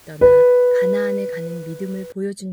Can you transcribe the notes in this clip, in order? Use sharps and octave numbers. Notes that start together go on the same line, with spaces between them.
B4